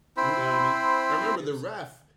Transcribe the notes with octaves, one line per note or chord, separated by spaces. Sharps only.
C4 E4 C5 B5